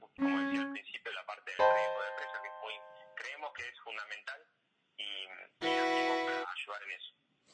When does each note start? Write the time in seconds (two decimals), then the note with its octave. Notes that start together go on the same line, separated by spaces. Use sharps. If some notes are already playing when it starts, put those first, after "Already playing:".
0.20 C#4
1.59 C5 D#5 G5 A5 B5
5.61 E4 F#4 B4